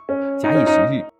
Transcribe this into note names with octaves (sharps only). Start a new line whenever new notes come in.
C#4
D#4
C#4
D#4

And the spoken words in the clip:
假以时日，